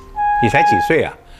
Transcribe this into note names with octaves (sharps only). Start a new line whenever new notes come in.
G#5